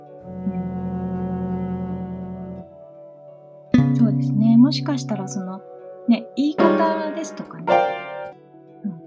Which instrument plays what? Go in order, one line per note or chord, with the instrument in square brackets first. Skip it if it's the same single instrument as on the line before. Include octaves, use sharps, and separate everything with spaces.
[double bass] F1 F#3
[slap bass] C#3 B3
[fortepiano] G3 G#3 D#4 F4 C#5
A#4 C5 D5 F5 G5